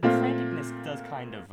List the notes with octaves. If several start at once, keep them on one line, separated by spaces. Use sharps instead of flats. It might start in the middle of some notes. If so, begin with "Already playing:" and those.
A#2 A3 C4 F4